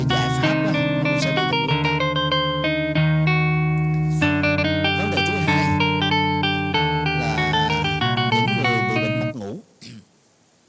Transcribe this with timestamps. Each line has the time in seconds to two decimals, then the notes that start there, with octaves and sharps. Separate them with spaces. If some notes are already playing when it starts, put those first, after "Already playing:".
Already playing: D2 C3 D#3
0.10 F#4
0.43 C2 C3 D#3 D#4
0.74 D4
1.05 D4
1.22 D#4
1.37 F#4
1.53 A#4
1.68 D#2 D3 A#4
1.85 A#4
2.00 C5
2.16 C5
2.32 C5
2.64 D#4
2.95 D#2 D#3 D#4
3.27 F#4
4.21 F#2 D3 D4
4.43 D4
4.58 D4
4.64 D#4
4.84 G4
5.17 G4
5.47 F#2 D3 A4
5.80 A#4
6.02 G4
6.11 A4
6.43 G4
6.74 D#2 D3 A4
7.06 G4
7.38 F#4
7.53 A4
7.70 A#4
7.84 G4
8.01 C2 A#2 F#4
8.17 F#4
8.32 A4
8.48 G4
8.64 F#4
8.96 D#4